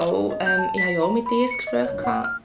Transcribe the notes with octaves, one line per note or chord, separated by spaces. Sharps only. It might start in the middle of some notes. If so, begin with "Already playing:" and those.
G#4
D#5
G6
A5
B6
A#5
B5
C#7
D#5
C#5
F#5
F6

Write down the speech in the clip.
auch, ähm, ich hatte ja auch mit dir ein Gespräch, gehabt,